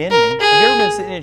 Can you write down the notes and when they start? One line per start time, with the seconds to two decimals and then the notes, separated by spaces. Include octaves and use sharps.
0.11 A#4
0.41 G#4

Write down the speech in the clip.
in me, have you ever been sitting in